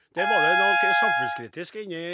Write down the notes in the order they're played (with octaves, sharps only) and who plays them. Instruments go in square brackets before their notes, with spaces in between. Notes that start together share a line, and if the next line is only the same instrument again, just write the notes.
[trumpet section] F5 G#5